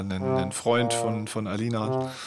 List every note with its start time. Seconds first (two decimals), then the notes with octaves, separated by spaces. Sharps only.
0.20 C3
0.75 A#2
1.83 C3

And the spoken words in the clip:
einen, einen Freund von, von Alina